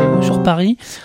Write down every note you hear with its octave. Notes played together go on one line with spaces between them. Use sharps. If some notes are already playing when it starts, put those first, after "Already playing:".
Already playing: C3 G3 C5
F#3